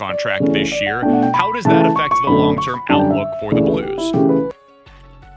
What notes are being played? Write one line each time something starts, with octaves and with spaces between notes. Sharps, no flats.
D5
C#3 E3 A3 C#4
D5
F#5
B2 A3 D4 G5
F#5
G5
B5
C#3 E3 A3 A5
A5
C#6
C#6
F#2 D3 A3 B5
C#6
B5
F#2 D3 G3 D4 A5
G5
E5
D2 C#3 E3 A3 D5
B4
G4
E4
C#3 E3 A3 C#4 G4
B4